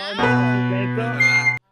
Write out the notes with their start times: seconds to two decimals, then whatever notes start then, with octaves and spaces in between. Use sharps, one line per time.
0.18 B2 B4
1.20 C7